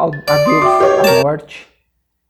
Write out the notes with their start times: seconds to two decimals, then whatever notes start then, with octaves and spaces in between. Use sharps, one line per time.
0.13 A6
0.28 D5
0.45 C6 D#6 C7
0.62 F#4 E5 G5 D6
0.80 G4 B4 C#5 D#5 G5
1.04 A#4 A5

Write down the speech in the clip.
a Deus a morte